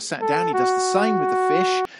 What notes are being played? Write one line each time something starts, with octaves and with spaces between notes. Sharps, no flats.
A4
F#4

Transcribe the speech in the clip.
sat down. He does the same with the fish.